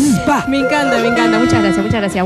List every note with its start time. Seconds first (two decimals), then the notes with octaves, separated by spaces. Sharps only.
0.12 F5
1.16 E4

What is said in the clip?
Pa. Me encanta, me encanta. Muchas gracias, muchas gracias.